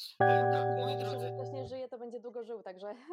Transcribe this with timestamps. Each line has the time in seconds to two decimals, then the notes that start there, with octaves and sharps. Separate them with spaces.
0.20 A#2 G4 D5 F#5 G5 G#6